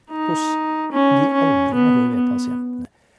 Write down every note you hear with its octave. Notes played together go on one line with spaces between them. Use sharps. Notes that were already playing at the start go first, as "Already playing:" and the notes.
D#4
C#4
C#4
B3
B3